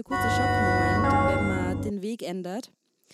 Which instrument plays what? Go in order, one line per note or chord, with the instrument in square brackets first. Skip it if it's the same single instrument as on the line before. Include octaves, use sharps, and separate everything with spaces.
[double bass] G1 D#2 [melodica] F#4 B5
[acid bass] C#4 [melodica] F5